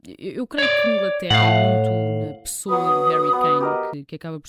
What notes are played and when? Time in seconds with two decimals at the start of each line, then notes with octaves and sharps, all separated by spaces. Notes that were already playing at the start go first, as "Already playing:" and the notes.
0.58 C#5 D5
1.30 A2 F5 F#5
2.68 F#3 B3 B4 D#6
3.33 B3
3.60 G4 A#4 D#5